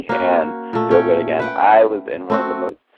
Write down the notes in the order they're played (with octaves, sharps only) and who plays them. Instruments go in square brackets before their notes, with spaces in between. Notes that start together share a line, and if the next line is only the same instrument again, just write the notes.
[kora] A#3 C#4 F#4
A#2 A3
C#4 C#5 G5
B4 F#5 G5
A3 C4 F#4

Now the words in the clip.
can feel good again. I was in one of the most